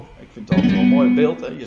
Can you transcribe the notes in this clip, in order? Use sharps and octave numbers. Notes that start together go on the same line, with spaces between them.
F#3
C#4
B3
G3
B3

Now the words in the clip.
Ik vind het altijd wel een mooi beeld. Hè? Je